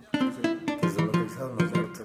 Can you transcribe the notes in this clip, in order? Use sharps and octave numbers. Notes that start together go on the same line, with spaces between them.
D4
C4
E4
D4
F3
E3
F3
F3
F3